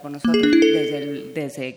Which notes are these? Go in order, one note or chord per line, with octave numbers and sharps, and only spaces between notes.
A#3
G#4
D4
E4
A4